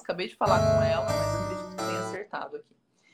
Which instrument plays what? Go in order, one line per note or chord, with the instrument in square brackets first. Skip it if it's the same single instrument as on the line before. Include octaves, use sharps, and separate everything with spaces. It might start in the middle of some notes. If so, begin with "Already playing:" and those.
[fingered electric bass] G1 D2 B2 [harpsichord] G#3 A3
[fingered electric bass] G#1 [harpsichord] D4 D#4
[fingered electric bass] F#3
[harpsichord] A2 E4